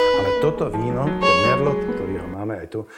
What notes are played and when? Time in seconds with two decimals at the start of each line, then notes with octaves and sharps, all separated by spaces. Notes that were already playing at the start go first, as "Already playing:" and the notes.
Already playing: D#4 B4
0.14 C#4
0.35 A#3
0.57 G#3
0.73 F3
0.90 F#3
1.07 F#3
1.22 G#3 C#5
1.45 F#3
1.66 G#3
1.88 B3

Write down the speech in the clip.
ale toto víno, ten Merlot, ktorý ho máme aj tu,